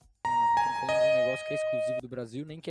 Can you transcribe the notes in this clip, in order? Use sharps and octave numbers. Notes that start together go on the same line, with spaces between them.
A#5
G#5
D#5